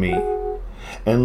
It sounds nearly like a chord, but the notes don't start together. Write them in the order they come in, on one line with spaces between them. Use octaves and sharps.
F#4 F#5 G#4